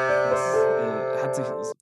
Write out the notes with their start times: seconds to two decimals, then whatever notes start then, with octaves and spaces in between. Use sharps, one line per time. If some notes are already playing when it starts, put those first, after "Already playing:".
Already playing: C3
0.09 D5
0.31 C5
0.54 A4